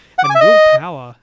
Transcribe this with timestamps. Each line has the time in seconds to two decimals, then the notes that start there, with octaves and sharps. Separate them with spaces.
0.19 F#5
0.24 D6
0.30 G#5
0.35 E5
0.40 D#5